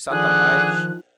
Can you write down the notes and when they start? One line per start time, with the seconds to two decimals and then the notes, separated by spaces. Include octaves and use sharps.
0.11 D3 D#3 F3 G#4 F#6